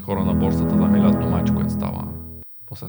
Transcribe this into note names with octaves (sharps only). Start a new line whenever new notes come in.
E2 B2 G#3